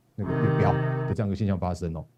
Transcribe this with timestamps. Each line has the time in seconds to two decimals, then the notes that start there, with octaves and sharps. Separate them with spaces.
0.24 C3 D#3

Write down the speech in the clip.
那个越飙的这样一个现象发生哦。